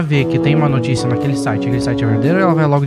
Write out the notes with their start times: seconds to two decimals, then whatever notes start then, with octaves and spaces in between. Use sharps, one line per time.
0.13 E2 E3
0.41 D3 A#3
0.68 A#2 E3
0.95 D3 F#3 B3 F#4
1.22 A#2 C#3
1.50 F#3 B3 F#4
1.77 B2
2.04 A#3 D4 F#4 C#5
2.31 B2 E3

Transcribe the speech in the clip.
vê que tem uma notícia naquele site, aquele site é verdadeiro, ela vai logo